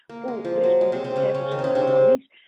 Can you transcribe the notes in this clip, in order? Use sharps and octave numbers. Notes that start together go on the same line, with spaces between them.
A#3
G#3
F3
F#3
G#3
C3 C4
C3 C4
C#3 C#4
C#3 C#4
D#3 D#4
C4
C#3 C#4
C3 C4
G#3